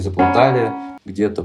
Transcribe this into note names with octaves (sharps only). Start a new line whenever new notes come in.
C#4 F#5 A#5 B5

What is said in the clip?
заплутали где-то